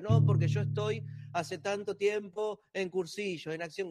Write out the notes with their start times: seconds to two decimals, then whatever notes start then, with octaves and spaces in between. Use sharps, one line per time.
0.09 A2 D3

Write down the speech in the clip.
No, porque yo estoy hace tanto tiempo en cursillos, en acción.